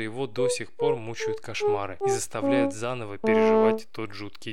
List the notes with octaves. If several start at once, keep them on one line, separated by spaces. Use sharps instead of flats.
B4
A#4
A4
G#4
G4
C#4
A3